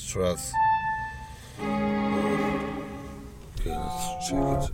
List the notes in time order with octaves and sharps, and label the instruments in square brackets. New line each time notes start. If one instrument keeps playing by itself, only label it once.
[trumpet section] C4
A5
[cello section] D#3 G#3 C#4 G#4
[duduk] F3 [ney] F#5
[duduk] C#3 [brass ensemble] F3 [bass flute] C#4 [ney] E5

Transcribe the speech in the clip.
trust. Uh, okay, let's check it.